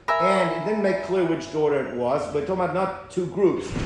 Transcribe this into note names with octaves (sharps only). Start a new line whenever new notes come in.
A#4 E5 G#5 B5 E6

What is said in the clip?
and it didn't make clear which daughter it was. We're talking about not two groups.